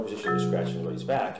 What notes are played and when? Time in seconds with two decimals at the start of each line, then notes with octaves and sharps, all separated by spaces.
0.23 C3 F#3 F4 G#4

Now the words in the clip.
position to scratch anybody's back,